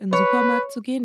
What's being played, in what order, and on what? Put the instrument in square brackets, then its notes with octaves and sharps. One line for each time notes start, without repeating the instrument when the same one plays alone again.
[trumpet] B4 [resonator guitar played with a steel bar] C#5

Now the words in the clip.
in den Supermarkt zu gehen.